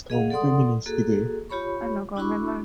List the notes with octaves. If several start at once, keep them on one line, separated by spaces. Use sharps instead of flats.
G#4 D#5 F5 F#5
A4 D5 F#5 C6 D#6
A#3 F#4 G#4 A4
F4 G4 C#5 B5 C#6
D4 E4 F#4 B5 C#6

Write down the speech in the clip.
kaum feminis gitu ya? Ah, no comment lah